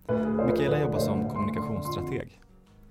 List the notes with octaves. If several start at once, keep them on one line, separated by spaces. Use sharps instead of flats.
D2 B4
G#4
F3 C5
B4
G#4
D3 B4
D2 C5
D2
C6
D3 C6
F2 C6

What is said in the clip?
Mikaela jobbar som kommunikationsstrateg.